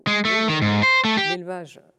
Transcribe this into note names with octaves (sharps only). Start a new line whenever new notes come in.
G#3
A3
D#3
G#2
C5
A3
G4